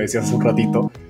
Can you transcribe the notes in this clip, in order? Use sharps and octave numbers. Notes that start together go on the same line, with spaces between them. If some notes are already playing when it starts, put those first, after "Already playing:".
D#3 G#3 B3 D#4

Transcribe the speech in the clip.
decías hace un ratito,